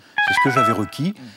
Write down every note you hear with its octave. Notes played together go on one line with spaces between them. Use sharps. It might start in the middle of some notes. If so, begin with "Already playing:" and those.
G#5
G5
B5
F#5
E5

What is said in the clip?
C'est ce que j'avais requis.